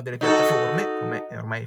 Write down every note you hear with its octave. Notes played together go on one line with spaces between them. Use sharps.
D#4 F#4 A4